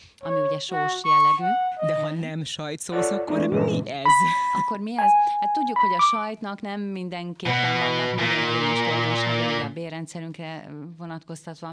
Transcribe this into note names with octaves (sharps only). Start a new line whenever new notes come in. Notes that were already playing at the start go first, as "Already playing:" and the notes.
C#5
F#4
C#6
F#5
D#5
F4 A4 C#5 D5 F#5
E3 G#3 A3 D4
G2 A#2 C#3 E3 G#3 C4
B5
G#5
B5
D6
B2
A#2